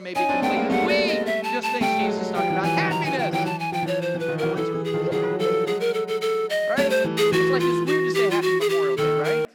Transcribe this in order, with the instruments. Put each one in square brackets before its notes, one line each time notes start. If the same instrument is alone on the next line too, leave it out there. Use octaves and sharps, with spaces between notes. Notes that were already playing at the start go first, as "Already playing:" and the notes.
[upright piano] C#4 D#4 [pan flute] G#5
[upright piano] C4 D4
[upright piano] A3 B3 [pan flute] G5
[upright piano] G#3 A#3
[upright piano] G3 A3 [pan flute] F#5
[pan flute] D5
D#5
E5
A5
A5
[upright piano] G3 A3 [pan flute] G5
[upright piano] F#3 G#3
F#3 G#3
[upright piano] F3 G3 [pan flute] G5
[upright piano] E3 F#3
[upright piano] E3 [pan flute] G#5
[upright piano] D#3
[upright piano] E3 [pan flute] A#5
[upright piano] E3 [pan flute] G#5
[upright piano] D#3 F3 [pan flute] G5
[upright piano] E3 F#3 [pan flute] G5
[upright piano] E3 [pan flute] A5
[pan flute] G#5
[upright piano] F3 [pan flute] G5
[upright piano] E3 [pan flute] C#5
[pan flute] C5
[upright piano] E3
[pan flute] B4
[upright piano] D#3 F3
[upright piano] E3 F#3 [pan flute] A#4
[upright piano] E3 [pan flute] A4
[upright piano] E3
[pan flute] G#4
[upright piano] D#3 F3
[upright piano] E3 F#3 [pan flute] G#4
[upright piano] F#3
[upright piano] F3 G3 [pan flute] A4
[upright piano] F#3 G#3 [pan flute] G#4
[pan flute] A#4
A4
A4
A4
D#5
[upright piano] G3 A3 [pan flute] C#5
[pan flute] C5
[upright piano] E3
[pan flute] G#4
[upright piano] E3 [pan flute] F#4
[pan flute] F4
F#4
G4
F4
F#4
G#4
G4
[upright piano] D#3 [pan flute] A4
[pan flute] A#4